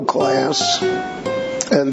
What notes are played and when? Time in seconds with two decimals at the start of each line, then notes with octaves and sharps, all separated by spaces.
0.20 G4
0.61 F5
0.81 F#4
1.26 C5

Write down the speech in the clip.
class, and